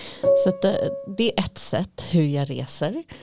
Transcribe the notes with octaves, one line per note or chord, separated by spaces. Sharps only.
C#5